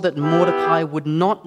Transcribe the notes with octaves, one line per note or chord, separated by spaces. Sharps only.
B3 E4 G4
G#4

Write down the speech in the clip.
that Mordecai would not